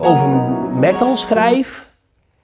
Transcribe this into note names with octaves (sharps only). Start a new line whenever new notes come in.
F#3 A#3 C#5 F#5 A#5 D#6
A#3 C#4
B3 D#4
C#4 E4
F#3
G#3
F#4 A#4 C#5
F#3 A#3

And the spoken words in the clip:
over metal schrijf,